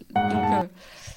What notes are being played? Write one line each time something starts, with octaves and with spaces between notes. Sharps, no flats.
G#2 F#5
G#2
A5